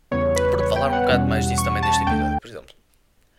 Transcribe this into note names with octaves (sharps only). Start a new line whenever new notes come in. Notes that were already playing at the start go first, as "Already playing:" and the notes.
E2 C#3 G3 B3 C#5
B4
C#5
G5
F#5
E2 B2 G3 C#4
C#6
A5
D2 D3 A3 G5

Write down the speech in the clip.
Pronto, falar um bocado mais disso também neste episódio. Por exemplo,